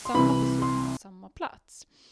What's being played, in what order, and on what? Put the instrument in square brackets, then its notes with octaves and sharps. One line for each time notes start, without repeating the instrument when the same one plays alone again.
[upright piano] C6
C2 C3 E3 B5
C6